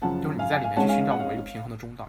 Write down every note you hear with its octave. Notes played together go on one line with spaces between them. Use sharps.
F#2 C#3 F3 F#5 A5
F5 G#5
F5 G#5
F5 G#5
G#1 G#2 G#3 C#4 F#5 A5
F5 G#5
F5
F#5
C#5 F5